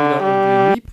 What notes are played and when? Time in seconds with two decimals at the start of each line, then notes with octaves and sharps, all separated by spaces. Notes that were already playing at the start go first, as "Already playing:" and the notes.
Already playing: D3
0.23 G3